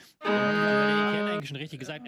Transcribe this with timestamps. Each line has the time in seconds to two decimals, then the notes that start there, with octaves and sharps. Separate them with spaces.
0.22 G#3 D#4